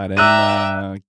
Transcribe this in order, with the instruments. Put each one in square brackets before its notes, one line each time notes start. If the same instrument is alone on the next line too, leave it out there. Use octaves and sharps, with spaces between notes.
[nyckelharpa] D5 A#5 [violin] E5 G5 [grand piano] E6 F#6 D#7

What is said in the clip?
er en uh,